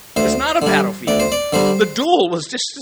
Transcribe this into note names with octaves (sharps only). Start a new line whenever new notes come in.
D2 C5
D3 G3
D2 D5
C5
D5
D3 G3 C5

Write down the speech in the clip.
It's not a battlefield. The duel was just